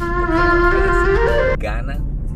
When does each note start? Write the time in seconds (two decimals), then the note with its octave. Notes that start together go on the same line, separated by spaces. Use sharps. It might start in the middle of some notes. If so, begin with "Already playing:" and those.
Already playing: F4
0.28 E4
0.37 F4
0.71 G4
0.88 F4
1.05 G4
1.16 A#4
1.27 D5
1.39 C5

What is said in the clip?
porque la batalla se gana